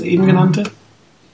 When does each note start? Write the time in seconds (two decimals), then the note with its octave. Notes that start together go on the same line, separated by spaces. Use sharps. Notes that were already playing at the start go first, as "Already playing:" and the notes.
0.17 F3
0.20 D3
0.23 C#4
0.26 D#3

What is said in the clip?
eben genannte?